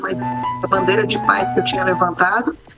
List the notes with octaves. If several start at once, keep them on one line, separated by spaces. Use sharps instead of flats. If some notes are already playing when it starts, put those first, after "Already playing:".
B2
A5
A5
B2 B5
B2 A5
A3
G#5
A5
B2 F#5
F#5
B2 G#5
A5